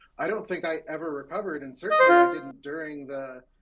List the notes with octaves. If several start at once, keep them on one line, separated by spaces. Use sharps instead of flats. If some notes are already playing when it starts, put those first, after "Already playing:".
D#5
C5
F4